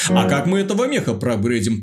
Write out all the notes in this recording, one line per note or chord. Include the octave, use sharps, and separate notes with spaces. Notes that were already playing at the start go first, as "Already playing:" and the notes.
B2 F#3 A#3 D#4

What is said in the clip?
а как мы этого меха проапгрейдим?